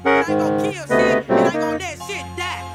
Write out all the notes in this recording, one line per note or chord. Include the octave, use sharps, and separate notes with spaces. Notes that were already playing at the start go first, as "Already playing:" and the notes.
C#4 G#4 A#4 F#5
G#2 D#3
D2 C3 A3 B3 B4 D#5
A#2 C#3 F#3 G3 A3 C4
A#3 D#4